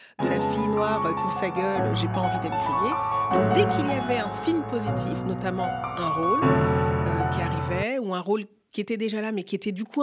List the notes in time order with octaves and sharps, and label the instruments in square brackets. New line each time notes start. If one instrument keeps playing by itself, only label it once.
[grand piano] F2 C#3 G#3 B3 G#5
A5
B5
D6
C#6
A5
F#5
F5
A1 A2 F#3 F#5
G#5
F#5
G#5
A5
B5
C#6
D6
C#6
A1 G#2 F#3 A3 F#5
F#5
F#5
G#5
F#5
B1 B2 F#3 B3 F5
F5
F#5
D6
C#6
C#6
F1 F2 D3 F#3 A3
F#5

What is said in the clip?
de la fille noire qui ouvre sa gueule j'ai pas envie d'être grillée donc dès qu'il y avait un signe positif notamment un rôle euh, qui arrivait, ou un rôle qui était déjà là, mais qui était du coup